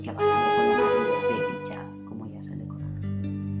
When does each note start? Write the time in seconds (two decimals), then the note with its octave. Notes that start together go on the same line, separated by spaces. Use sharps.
0.20 G#4
0.77 B4